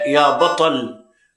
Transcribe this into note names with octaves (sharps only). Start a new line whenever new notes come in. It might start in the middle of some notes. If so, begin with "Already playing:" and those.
Already playing: D5
D4
D4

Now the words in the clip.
يا بطل